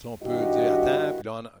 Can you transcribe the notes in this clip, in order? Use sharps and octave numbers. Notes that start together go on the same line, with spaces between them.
G2 D#3 E4 F#4 G4 D#5